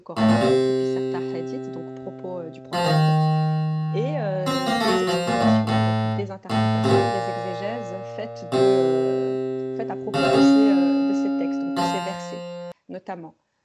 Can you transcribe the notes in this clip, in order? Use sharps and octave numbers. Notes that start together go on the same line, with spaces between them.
A2
A#2
C3
F3
D#3
C4
A#3
A3
F#3
F3
A#2
A2
A2
A2
C3
A#2
C3
C#3
C3
C#3
F3